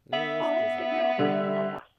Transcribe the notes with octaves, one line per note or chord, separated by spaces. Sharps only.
B3 E5
D3 G3